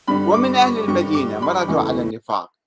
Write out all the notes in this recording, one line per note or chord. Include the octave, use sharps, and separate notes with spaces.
G2 D3 G3 B5
D6
C#6
G2 D3 G3 C#6
D6
B5
E2 C#3 E3 A3 C#6